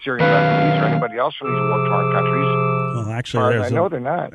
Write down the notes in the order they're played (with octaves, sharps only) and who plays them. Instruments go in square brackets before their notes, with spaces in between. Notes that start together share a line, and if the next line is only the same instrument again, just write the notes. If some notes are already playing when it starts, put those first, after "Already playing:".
[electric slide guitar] D#3 F#3 C#4 [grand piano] B4 [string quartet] F5
[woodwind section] C3 F3 G#4 D6 E6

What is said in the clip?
Syrian refugees or anybody else from these war torn countries. Well, actually, I know a, they're not.